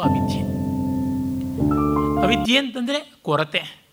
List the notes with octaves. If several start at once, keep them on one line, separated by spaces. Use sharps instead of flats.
G1 F2 C3 A5
D2 D3 A3
E6
D6
C6
F5